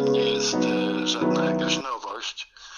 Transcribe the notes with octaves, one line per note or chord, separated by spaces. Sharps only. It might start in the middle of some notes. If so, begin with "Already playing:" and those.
Already playing: C#3 G#3 B3
F#3 B3 D#4
D#3 F#3 B3 E4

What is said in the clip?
nie jest e, żadna jakaś nowość.